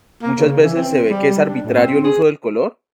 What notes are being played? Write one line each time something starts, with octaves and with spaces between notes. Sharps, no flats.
A#3
C#3
E3
C4
G3
G3
D4
A2
C4
G#4